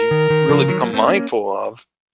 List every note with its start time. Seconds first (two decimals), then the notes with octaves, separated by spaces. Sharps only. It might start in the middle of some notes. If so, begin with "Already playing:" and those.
Already playing: A#4
0.11 D#3
0.30 D#3
0.49 C#3 F3
0.68 D#3 F#3
0.81 F#3 A#3
0.93 A3 C4
1.07 A#3 C#4